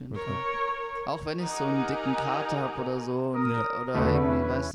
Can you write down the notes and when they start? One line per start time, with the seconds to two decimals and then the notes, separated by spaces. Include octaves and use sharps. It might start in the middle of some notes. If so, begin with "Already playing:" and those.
0.15 A#4 C#5
1.40 D#4 G4 A#4 F#5 G#5 A#5
3.35 A#4 D#6
3.95 E2 D3 A3 C#4 E4 B4